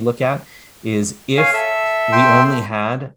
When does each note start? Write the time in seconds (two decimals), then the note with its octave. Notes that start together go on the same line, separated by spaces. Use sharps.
1.37 C#5 F5 G#5
1.54 A4 E5 E6
2.12 G5 C6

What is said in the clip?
look at is if we only had